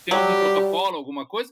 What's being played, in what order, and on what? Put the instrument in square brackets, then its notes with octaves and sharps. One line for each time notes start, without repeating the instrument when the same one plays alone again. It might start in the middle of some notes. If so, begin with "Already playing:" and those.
[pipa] F#3 [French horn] G3 [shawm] G4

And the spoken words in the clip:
Tem algum protocolo, alguma coisa?